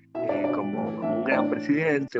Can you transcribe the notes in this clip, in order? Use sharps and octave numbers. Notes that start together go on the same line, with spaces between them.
B2 E4 E5
D4 D5
B2 D4 D5
A2 E3
A2 E3 E4 E5
A2 E3 D4 D5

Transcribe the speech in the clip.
eh, como un gran presidente,